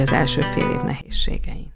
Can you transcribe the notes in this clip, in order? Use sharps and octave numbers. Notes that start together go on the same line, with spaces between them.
B2
G3
B3